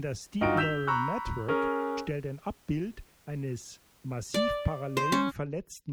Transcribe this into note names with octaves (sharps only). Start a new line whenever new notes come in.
G1 D#4 F4 F#4 G5 D7
E6 G6 B6 E7 F7
A#5 B5 C#6 E6 F#6
C#4 G#4 A#4
D5
C5
C#4